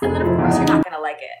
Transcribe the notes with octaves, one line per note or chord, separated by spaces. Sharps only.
F1 G#4
F3
E4
E2
D#4
C#3